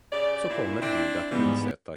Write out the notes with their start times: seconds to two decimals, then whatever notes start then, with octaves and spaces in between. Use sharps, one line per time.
0.13 C#3 G4 D5
0.50 A#2 E4
0.82 C4 D4 E4
1.31 G#2 E3 F3 G3 B3